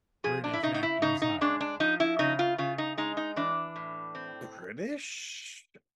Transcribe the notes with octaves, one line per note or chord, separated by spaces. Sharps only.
F3 G#4
D4
E4
C#3 D#4
D#4
E4
C#3 D#4
D#4
G#3 D4
D4
F3 D#4
E4
C#3 D#4
F4
C#3 F4
D#4
G#3 D#4
D#4
E3 D4
A2
C4